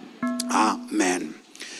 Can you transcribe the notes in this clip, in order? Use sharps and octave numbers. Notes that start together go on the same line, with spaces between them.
B3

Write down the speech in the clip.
Amen.